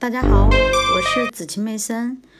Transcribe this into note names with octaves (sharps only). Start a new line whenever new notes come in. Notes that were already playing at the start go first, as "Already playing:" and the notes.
G1
C5
D6
D#5